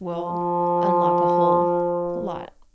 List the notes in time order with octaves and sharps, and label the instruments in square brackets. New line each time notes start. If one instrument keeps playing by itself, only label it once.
[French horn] F3